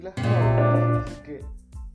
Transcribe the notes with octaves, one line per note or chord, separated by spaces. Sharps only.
C3
A#2 G#3
C3
D4
D4